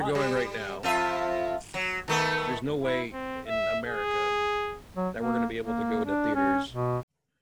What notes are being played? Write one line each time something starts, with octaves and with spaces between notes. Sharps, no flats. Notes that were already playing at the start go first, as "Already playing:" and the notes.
G3
F2 F4 E5
F#3
D#3 A3 B3
E4
C4
E5
G#4
F#3
A#3
A#3
D4
C#4
B2